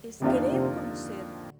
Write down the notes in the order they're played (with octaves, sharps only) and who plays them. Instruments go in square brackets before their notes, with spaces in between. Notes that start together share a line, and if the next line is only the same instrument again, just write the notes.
[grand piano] F2 D#3 A#3 D4 F4 [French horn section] C3
[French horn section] C3